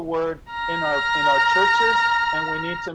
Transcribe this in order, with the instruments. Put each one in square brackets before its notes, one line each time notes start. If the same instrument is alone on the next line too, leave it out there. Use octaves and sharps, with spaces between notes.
[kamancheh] A#5 F6